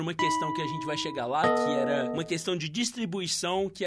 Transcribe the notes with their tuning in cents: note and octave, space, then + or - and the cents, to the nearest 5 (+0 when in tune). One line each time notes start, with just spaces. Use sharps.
D#4 +25 B5 -5
B3 -35 A4 +0 D#5 +0